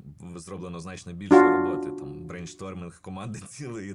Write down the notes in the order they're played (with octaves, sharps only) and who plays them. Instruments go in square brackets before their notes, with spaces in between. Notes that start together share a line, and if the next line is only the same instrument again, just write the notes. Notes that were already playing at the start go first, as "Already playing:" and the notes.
[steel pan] D4 F4 F#4